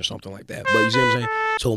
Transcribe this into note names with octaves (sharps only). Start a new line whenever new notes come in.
C5
B4
A4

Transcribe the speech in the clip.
or something like that. But you see what I'm saying? So